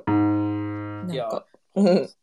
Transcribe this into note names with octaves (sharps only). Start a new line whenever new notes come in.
G#2